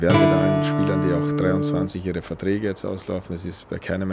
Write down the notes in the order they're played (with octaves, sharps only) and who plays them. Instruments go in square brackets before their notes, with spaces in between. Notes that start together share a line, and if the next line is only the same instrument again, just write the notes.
[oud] D3 E4